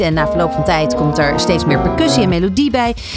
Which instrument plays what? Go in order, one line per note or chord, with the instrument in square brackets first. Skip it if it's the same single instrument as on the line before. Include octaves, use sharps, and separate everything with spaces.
[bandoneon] G#3 [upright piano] A#3
[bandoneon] C4
G#3
G#3
[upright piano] B3
[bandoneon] D3 [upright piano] A#3
[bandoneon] D#4
[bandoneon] F3 [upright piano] A#3
[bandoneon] A#3
[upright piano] C3 C4 [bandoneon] F#3
[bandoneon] E4
[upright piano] C#3 C#4 [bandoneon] B3